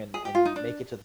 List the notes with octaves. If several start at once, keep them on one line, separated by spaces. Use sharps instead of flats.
G#4
G4
F4
D#4
D4